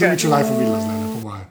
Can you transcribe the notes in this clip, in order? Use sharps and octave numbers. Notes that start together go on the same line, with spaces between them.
A3